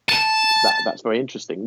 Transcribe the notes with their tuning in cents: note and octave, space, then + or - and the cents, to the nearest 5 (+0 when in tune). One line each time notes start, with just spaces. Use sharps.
A5 -5